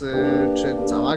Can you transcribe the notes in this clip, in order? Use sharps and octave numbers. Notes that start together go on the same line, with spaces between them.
A#3 D4 G4 B4
A#3 D4 G4 B4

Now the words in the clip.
y, czy cała